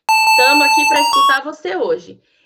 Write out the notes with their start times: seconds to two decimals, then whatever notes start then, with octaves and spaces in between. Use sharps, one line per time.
0.09 A5
0.27 A5
0.96 A#5
1.13 C#6